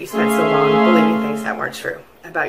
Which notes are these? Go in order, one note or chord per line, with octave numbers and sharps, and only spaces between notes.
A3 C#4 G#4 E5 F5 C6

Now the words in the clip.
you spent so long believing things that weren't true about